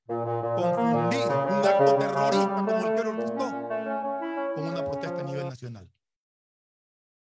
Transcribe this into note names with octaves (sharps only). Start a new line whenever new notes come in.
A#2
A#2
A#2
F3
A#3
A#2
A#2
C#3
C#3
G3
C#3
C#3
C#3
G3
G3
A3
A3
A3
A#2
C#4
A#2
A3
C#4
C#4
E4
C#4
C#4
C#3
C#4
F3
F3